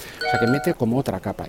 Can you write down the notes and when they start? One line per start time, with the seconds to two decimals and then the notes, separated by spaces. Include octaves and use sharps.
0.21 A#4 D#5 F#5 F#6
0.35 F6
0.47 F6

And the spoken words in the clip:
O sea, que mete como otra capa.